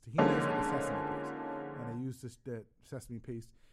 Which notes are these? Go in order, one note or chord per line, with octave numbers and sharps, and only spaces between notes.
D3 F3 G#3 A#3 C#4 D#4